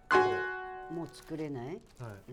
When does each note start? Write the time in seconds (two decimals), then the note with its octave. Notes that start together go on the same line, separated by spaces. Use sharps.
0.11 F#4 G#5 C6 F#6